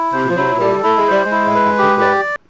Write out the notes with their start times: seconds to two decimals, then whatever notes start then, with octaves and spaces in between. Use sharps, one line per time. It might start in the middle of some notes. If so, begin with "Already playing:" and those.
Already playing: E4
0.13 C3 C5
0.30 F3
0.37 F#3 E4
0.61 G3 A4
0.83 A3 E4
0.98 G#3
1.08 G3 C5
1.25 G#3
1.31 E4
1.55 B4
1.78 G4
2.02 D5